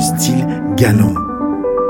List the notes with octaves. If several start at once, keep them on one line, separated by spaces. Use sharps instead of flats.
E3
C4
A2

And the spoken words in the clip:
style galant.